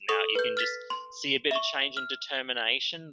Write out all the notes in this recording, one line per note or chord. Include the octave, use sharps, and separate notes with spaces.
A4 C#6 D#6 F7
B4 G6
F6 A6 B6
C6
E5 C#6
F6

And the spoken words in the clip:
Now you can just see a bit of change in determination.